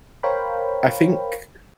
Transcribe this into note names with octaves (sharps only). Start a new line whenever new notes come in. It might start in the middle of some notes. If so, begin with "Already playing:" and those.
A#4 C5 C#5 F5 G5 B5